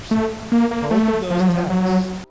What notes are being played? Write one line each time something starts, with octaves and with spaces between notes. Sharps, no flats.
A3
A#3
A#3
A3
F3
F#3
F3
F#3